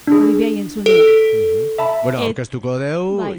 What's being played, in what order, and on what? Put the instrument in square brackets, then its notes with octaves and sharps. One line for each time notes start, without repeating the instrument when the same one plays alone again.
[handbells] D4 G#4
[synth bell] A4
[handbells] B6
E5 A5 B5